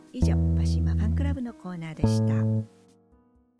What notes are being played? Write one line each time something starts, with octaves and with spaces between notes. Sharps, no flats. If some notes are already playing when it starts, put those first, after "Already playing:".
E2
A2